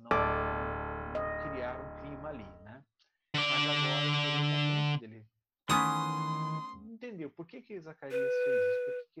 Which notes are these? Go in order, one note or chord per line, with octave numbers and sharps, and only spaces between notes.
D1 A4 D5
D#5
D3 D5
D#3 E3 A3 B3 C#4 C6 D#6
B4